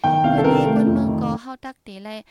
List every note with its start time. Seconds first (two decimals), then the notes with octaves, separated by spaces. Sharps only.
0.04 D#3 G5
0.24 C2 F5
0.38 A4
0.44 C3 A#4
0.66 A3
0.86 F2
1.07 D#3